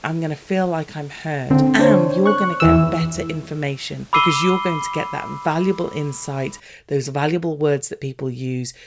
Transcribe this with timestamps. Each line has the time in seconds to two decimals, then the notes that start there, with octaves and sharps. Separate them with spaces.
1.50 D3 C4
1.79 D4 C5 C#5
2.26 C#6 F#6
2.60 E2 E3 E6
4.13 B5 D6 E6 C7 D#7 G7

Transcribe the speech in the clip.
I'm going to feel like I'm heard and you're going to get better information because you're going to get that valuable insight, those valuable words that people use.